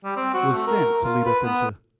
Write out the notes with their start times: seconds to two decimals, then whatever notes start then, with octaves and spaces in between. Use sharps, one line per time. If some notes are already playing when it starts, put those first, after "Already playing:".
0.04 G3
0.16 C4
0.34 F#4
0.53 A3
0.67 A#4
1.04 F4
1.26 B4
1.44 B3